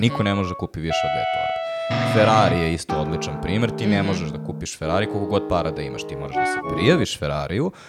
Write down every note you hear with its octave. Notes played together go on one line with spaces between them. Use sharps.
C#5
E5 F#5
A#2 C#3 B3
D#3 A3 G4
D#3 G#3
D4 F#4 F#5
D#2 C#3 E3 C#6